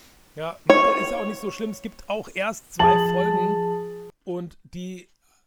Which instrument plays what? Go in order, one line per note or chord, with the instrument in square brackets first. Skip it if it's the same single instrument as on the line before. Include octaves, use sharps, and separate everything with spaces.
[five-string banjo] C#5
[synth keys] F3 G#4 [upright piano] A5 F#7